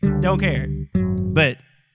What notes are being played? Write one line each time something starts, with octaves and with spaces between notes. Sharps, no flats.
C#2 D3 G3
G#1 F#2 F#3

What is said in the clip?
don't care. But